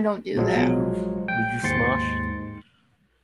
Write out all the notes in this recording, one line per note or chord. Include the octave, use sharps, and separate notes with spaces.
A#1 F3 F#3 G#3
G5
D#2 G#2 C6 A6 C#7